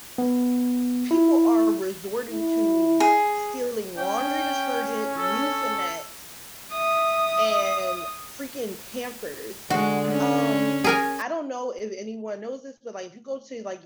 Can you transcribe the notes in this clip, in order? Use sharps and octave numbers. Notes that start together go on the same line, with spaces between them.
B3
E4
E4
G#4
C#4 G5
A4
E5 D#6
D3 G#3 F#4
C#4
G#4 A#4 G#5